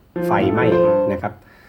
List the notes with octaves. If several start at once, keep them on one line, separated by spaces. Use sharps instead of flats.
F3
A2 F4
A4
F3 A4
C5
G2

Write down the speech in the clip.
ไฟไหม้นะครับ